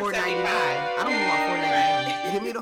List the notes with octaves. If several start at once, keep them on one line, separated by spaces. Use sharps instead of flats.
F#4 B4 C5 D5 F5
D4 D#4 A#4 D#5 G5 C7
G4 D5 G5